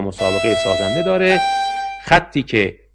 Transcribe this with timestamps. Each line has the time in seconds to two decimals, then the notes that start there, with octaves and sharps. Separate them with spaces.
0.19 E5
1.28 G5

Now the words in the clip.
مسابقه سازنده داره. خطی که